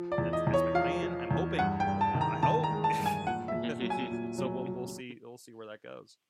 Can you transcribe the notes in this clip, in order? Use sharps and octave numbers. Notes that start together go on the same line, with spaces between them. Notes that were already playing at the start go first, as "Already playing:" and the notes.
Already playing: F3
D5
E2
D#5
E2
C#5
F3 F5
F3
E2
G2 F#5
G5
G2
A5
D#3
A#5
D#3 A5
A#5
G#3
A5
G2
G#5
A#2 F#5
E5
A#2
F#3
G#5
A#2
F#3
F#3